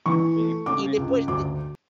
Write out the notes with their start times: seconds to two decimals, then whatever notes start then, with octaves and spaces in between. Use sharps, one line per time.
0.06 E3 C#6
0.36 A3
0.66 C#3 D6
0.98 C#2
1.28 D2 D6